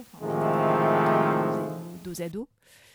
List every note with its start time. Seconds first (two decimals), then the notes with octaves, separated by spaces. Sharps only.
0.22 A2 C3 D#3 F3 G#3 A3